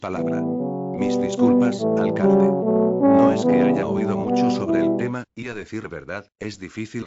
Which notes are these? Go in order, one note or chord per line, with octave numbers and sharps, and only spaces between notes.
A2 E3 G3 B3
C#3 F#3
B2 G3 B3
B2 G3 B3
A2 E3 G3 A3
C#3 F#3 G3
B2 F#3 A3
A2 G3 C#4
C#3 E3 G3 B3
A2 G3
B2 G3 B3
B2 G3 E4